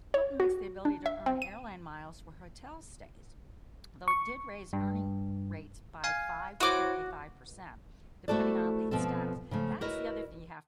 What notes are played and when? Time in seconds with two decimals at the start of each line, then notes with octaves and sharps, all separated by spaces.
0.14 C#5
0.40 F#4
0.85 D4
1.06 E5
1.26 C4
1.42 D#7
4.08 C#6
4.73 G2
6.04 F5 G#5
6.60 E4 F#4 C5 C#5 D6
8.28 A3 E4 F#4 A4 C5 D5
8.91 B2 F3 C4 A4
9.51 C#3 F3 A3
9.81 E4 F#4 A#4 B4 C#5 D#5